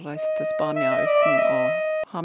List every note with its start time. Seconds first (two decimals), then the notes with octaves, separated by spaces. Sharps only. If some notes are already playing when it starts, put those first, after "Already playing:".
0.14 D#5
0.76 E5
0.91 D#5
1.06 D5
1.22 E5
1.37 D#5